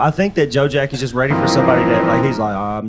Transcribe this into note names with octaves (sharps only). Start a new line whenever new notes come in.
G2 E3 F3 A#3 C4 D#4